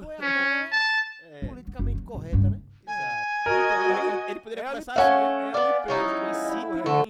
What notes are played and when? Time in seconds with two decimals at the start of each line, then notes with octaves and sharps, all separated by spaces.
0.22 C#4
0.72 A5
1.42 F#3
1.67 B3
1.79 F#1
1.95 F#3
2.14 G#1 B2
2.32 F#1 G2
2.87 G#5
3.46 F#4 A#4 D#5
4.96 A3 C#4 F5 F#5 G#5
5.54 B3 D5
5.88 F3 C#4 D#4 E4
6.86 D3 A3